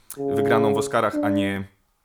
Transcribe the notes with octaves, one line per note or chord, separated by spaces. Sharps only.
C#3
D4